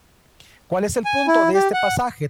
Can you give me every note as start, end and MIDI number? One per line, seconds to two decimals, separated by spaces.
1.05 1.26 80
1.27 1.49 64
1.54 1.68 67
1.73 1.95 78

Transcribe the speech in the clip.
¿cuál es el punto de este pasaje?